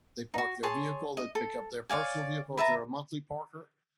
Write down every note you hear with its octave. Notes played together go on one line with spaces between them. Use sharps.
D#4 F#4
G#4 C#5 A5 C6
D#5
A4
C#5 D5 F5 G#5
B4 E5 A5 A#5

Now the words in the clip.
they park their vehicle, they pick up their personal vehicle if they're a monthly parker.